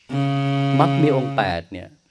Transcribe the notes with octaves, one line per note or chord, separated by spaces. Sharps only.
C#3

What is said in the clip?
มักมีองค์แปดเนี่ย